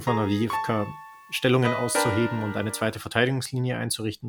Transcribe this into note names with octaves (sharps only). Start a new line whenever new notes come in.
G#4 A#5
A5 C#6
B4 D#5
D4 A#4 B4 G5 A5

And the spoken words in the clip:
von Avdiivka Stellungen auszuheben und eine zweite Verteidigungslinie einzurichten.